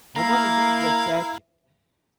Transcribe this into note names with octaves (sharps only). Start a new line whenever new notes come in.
A#3 E4 A#4 F5 A#5